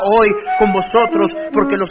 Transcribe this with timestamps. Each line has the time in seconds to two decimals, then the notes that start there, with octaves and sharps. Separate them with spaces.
0.21 G#4
0.46 F#5
0.94 F5
1.11 E4
1.34 D#5
1.52 C#4